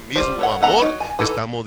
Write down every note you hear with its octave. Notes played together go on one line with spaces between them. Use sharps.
G3 F4 C5
A4 C#5 F#5
B3 A4 F#5 A#5
F#3 D#4
G#5
E3 D#4 A4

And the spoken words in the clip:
mismo amor estamos